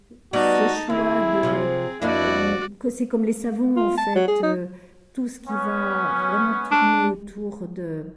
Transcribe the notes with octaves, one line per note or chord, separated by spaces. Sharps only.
G3 B3 D#4 F#4 A5
D#2 C4 E4 G#4
C3 F3
F2 A#3 D4 E4 F#4 D5
F4
A5
F#3
G#4
D#4
B3 C#4
D4